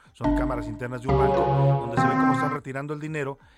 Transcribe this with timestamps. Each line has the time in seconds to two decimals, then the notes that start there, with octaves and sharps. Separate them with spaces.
0.24 G1 D4 D#5
1.08 C#2 C#3 F#3 G4
1.34 F4 B4
1.97 B2 D#3 A#3 C4